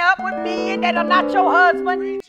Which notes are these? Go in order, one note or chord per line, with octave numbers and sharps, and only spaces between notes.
A3 F#5
D5
E4
A4
A3 B4
A3
D4 D5
C5
D4
B4
G4
G4
C4
G4